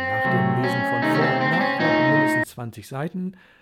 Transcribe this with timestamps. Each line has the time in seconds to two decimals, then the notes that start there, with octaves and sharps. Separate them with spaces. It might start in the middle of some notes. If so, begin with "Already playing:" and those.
Already playing: C4
0.25 C3 F#3 A3
0.64 C#4
1.02 C3 D#3 A3 D#4
1.15 C#4
1.21 C4
1.41 C4
1.53 C4
1.61 C#4
1.80 A#2 A3 D#4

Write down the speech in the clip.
Nach dem Lesen von Vor- und Nachwort und mindestens 20 Seiten,